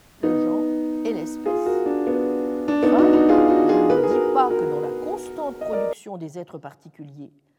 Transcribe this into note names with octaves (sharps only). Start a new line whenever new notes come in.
B3 D#4
F4 G#4
F#4 A#4
D4
B3
D4
B3 D#4
D#4 F#4
D#4 F#4
F4 G#4
D#4 F#4
F4 G#4
B4
A#4
G#4
F#4 A#4
F#4 A#4
D#5
A#4 D5